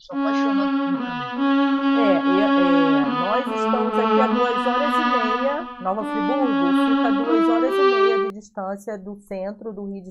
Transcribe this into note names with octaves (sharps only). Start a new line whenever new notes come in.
C#4
B3
C#4
C#4
C#4
B3
A3
A3
B3
D4
C#4
E4
G4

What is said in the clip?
Sou apaixonado pelo Rio de Janeiro. É, é, nós estamos aqui a duas horas e meia. Nova Friburgo fica a duas horas e meia de distância do centro do Rio de